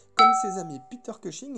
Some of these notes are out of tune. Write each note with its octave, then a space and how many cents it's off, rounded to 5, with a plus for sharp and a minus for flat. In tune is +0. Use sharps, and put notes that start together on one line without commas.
F#5 +40 E6 +0